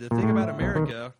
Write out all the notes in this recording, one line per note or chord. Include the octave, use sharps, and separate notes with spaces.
A#2
A2
E5
B1
D#3